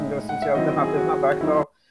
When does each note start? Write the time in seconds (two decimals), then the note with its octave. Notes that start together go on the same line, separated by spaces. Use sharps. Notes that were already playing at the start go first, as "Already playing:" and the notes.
Already playing: A2 G#3 D#4 E5
0.29 F#5
0.42 E5
0.55 D#3 F#3 C4 E4 D#5
0.69 D#5
0.83 G#4
0.98 F#4
1.41 D#3 F#3 C4 D#4 E4